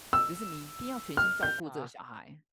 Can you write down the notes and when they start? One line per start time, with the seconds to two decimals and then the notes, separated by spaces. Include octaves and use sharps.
0.13 E6
1.17 F6
1.43 G6